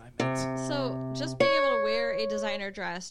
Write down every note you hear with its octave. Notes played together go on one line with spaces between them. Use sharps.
C3
C#5